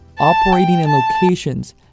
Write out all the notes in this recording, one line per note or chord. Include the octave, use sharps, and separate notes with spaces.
A5
G5
A5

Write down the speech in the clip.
operating in locations